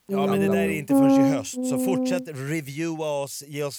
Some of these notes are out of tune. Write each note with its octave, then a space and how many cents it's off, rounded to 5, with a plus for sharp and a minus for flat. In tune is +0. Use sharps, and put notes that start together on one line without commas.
G3 +0
C#4 -30
C4 -40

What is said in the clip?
Ja men det där är inte förrän i höst, så fortsätt reviewa oss, ge oss